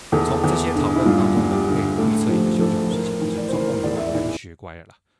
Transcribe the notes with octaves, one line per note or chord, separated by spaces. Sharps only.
E2 A4
E2
D3
E4
G2 F4
G2
G4
D3
A2 A4
F3 G4
F3 A4
A2 A#4
E3
D5
E3 C5
A#4
C5
E2 D5
E5
D5
E3